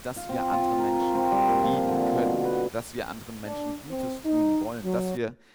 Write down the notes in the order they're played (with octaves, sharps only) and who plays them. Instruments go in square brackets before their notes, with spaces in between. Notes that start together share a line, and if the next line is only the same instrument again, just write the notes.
[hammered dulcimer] F4
C4
F4
A#4
C#6
C4
G3
A#2
F3
D3
B2
B4
[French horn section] D4
C4
D#4
F#3